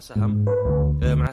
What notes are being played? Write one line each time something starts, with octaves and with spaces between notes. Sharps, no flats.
G#2
B4
D2
D2